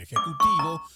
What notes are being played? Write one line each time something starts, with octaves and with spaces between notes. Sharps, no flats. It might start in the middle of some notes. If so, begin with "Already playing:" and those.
D6
C#6
A#5